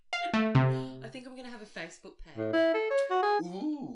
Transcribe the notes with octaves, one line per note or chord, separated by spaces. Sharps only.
F5
A3
C3
A2
E4
A4
C#5
F#4
G#4